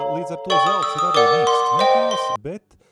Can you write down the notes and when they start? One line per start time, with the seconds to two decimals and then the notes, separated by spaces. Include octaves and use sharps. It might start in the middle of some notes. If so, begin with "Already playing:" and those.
Already playing: A4 C#5 F5 A#5
0.50 A4 D5 G5 C#6
0.67 D#6
0.83 E6
0.99 D#6
1.14 A#4 D5 F#5 D6
1.47 C6
1.79 C5 D#5 G5
2.11 C6